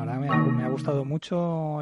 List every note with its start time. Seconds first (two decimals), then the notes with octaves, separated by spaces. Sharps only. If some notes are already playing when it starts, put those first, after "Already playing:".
Already playing: D#3 C4
0.29 C3 D#3 A#3 D#4